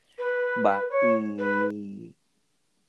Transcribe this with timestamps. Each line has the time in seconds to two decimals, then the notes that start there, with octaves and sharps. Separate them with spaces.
0.19 B4
0.90 C#5
1.39 B4